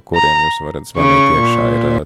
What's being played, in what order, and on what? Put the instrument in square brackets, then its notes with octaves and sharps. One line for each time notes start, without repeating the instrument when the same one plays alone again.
[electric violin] A#5
[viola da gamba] C#3 [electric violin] C#6
[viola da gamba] A#2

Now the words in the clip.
kuriem jūs varat zvanīt iekšā, ir uh,